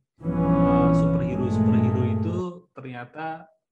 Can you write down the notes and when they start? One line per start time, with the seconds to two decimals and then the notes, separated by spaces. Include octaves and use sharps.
0.22 A#1 G2 E3 F3 B3 C#4
1.28 G2 A#2 G#3 A3